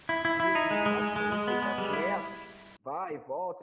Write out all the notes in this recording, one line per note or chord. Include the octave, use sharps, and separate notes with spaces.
E4
E4
E4
D#4
G#3
G#3
G#3
G#3
G#3
B3
G#3
G3
E4